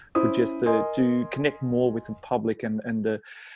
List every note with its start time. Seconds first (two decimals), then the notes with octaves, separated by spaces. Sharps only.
0.15 C#4 E4 C5 D#6
0.66 A#4 D#5 G#5 C6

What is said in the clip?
for just the, to connect more with the public and and the